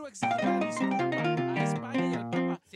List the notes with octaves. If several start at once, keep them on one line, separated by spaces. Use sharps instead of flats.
A#2 G5
F5
D#5
G3 C4 F4 F5
A#2 D#4 D#5
C6
G3 C4 A#5
G5
C3 F4 F5
D#4 D#5
D#3 A#3
F4
C3 F4
D#3 G3 A#3 G4
A#2
F3 C4
A#2
F3 C4